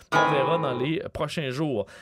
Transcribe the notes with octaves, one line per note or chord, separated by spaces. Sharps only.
A2 D#3 C4 B4 G#5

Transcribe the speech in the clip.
On verra dans les prochains jours.